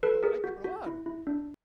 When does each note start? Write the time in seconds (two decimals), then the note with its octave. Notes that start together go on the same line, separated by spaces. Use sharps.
0.03 A4 B4
0.23 G#4 A#4
0.44 F#4
0.64 F#4
0.86 E4
1.06 E4
1.27 D4